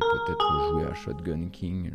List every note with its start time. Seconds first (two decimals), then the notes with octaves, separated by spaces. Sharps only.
0.01 A#4
0.40 G#4